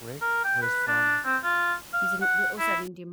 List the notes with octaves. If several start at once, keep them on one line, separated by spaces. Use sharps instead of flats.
A#4
G5
B4
D4
C4
F4
F5
F#5
E4